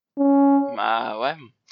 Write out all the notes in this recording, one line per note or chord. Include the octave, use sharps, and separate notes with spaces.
C#4